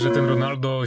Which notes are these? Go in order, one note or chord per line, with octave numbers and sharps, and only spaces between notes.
A#3 F4 C#5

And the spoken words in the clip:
że ten Ronaldo